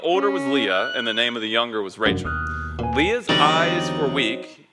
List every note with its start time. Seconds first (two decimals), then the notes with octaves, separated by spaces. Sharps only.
0.13 C#4
0.70 F#6
2.06 F1 F#2 D3 F3 F#3
2.25 D#2 B2 D#6 F6 F#6
2.79 A#2 B4 G#5
3.29 E2 D3 F#3 G3 C4 D#4 D5